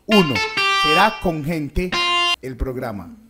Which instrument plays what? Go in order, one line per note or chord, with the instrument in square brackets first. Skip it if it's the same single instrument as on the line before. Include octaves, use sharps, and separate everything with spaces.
[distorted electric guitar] F4
A4
G4
F4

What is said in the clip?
Uno, será con gente el programa.